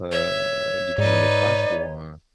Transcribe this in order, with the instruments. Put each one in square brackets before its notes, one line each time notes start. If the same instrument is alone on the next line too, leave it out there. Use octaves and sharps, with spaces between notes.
[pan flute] C#5 [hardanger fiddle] E5
[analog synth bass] G#2 [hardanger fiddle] D#4 B4 [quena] D5